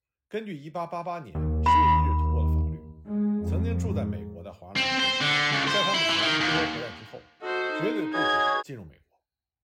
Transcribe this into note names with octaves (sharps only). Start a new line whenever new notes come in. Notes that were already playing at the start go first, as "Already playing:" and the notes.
D#2
B5
G#3
F2
G#2
C4
C5
D3
C#2
C5
E4
E3
D#3
D#2
F#4 A4 C5 D#5
D#4
F#4 G#4 B4 C#5 D#5 G#6